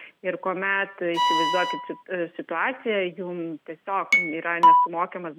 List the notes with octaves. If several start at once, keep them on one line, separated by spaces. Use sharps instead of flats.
B5
C#7
B5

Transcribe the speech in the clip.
ir kuomet, įsivaizduokit e, situaciją, jums tiesiog yra nesumokamas,